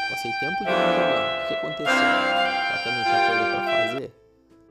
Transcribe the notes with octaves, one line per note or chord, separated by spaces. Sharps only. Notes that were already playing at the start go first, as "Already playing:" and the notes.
Already playing: G5
E2 D3 F3 E5
G2 F3 C4 E4 F5
F5
G5
G3 A#3 F4
E5